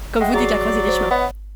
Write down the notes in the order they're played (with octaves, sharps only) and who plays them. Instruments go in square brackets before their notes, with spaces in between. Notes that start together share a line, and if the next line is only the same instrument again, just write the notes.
[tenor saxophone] G#3 [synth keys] E5 F#5 G5
[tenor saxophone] F#3 [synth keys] G#4 A#5 C7 [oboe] D5
[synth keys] C5
[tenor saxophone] B3 [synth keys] C#5 D#5 F#5